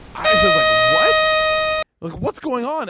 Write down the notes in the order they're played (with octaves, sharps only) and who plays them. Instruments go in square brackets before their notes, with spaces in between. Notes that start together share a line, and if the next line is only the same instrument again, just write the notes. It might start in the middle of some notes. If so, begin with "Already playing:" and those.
[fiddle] D#5